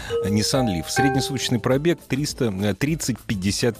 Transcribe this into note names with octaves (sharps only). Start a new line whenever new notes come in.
A#4
D#5 G5
G4 G5 G6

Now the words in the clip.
Nissan Leaf. Среднесуточный пробег 330-50